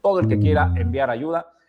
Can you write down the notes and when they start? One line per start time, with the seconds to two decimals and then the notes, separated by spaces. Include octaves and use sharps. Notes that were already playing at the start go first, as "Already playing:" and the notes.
0.22 A2
0.33 G#2
0.44 F#2
0.55 F2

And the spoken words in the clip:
Todo el que quiera enviar ayuda,